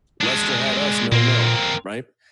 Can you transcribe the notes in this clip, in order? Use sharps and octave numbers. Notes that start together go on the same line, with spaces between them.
G#3 D4
A#2 A#3 C4